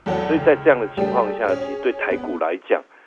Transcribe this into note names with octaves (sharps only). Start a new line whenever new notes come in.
E2 F#3 A4 F#5
C#2
G3 A3 G4 G#4
C#4 G#4
B3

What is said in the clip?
所以在这样的情况下，其实对台股来讲，